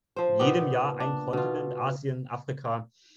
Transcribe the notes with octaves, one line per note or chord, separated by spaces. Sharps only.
F3 C5
A#2 B3 D#4 G4
D4
B2 F4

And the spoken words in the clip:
jedem Jahr ein Kontinent, Asien, Afrika,